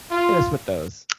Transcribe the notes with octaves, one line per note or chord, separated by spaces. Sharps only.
F4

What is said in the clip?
Hit us with those.